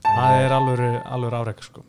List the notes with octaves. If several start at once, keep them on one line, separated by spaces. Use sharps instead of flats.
A5